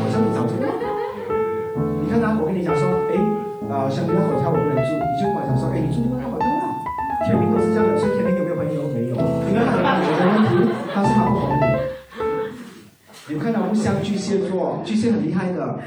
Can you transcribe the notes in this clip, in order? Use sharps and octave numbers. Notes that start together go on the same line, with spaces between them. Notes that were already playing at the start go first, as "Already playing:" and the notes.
Already playing: A2 E3 A3
A4
G#4
A4
E2 D3 A3
A4
A4
G#4
A2 G#3
A4
G#4
A4
E5
F5
G#5
C2 C3 G#3
A5
B5
A5
G#5
E5
G#2 F3 A3 G#4
A4
A4
B4
C5
E2 C3 E3 A3 E5
C2 B2 A3 A5
B5
A5
E5
C5
A4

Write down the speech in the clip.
我叫你找这个。你看他，我跟你讲说，哎。啊，像你要好跳我不能住，你就跟我讲说，哎，你住另外好跳啊。天平都是这样的，所以天平有没有朋友？没有，因为他有解决问题，他是他不哄你。你看到不像巨蟹座，巨蟹很厉害的